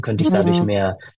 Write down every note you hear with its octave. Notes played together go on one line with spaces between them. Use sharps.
E3
D#4
F#3
G3
F3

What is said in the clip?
Könnte ich dadurch mehr